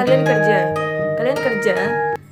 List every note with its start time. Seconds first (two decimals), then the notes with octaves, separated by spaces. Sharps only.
0.07 D#3
0.26 G#5
0.76 D#5
1.36 A#4
1.76 G#5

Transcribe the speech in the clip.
kalian kerja kalian kerja